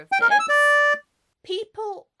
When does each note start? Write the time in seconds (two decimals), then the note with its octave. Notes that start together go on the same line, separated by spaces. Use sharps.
0.12 G5
0.21 A#4
0.31 G#5
0.40 E6
0.49 D5